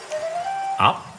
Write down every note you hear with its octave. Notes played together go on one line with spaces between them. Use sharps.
D#5
E5
F5
G5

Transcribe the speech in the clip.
Ja.